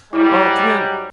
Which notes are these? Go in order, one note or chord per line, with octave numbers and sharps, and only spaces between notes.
G#2 F#3 G3 E4